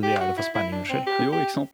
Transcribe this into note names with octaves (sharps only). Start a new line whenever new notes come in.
G4
F#4
E4
E4
D4
C4
G4
G4